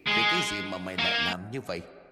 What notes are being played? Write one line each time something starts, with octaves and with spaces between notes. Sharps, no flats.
G#3
A#3